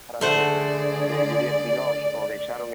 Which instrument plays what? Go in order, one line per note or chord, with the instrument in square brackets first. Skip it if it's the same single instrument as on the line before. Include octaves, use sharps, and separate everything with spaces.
[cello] D3 G#4 [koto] A3 C5 F#5 [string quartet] D5